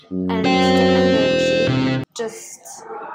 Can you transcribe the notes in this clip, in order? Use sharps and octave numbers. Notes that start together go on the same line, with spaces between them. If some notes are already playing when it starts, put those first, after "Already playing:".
F#2
F#2 C5 G5
E1
C3